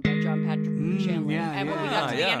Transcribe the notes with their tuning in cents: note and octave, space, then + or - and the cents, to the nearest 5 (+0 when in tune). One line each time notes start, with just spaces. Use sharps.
D#3 +15 G#3 +0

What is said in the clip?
by John Patrick Shanley. yeah, and when we got to the Yeah. end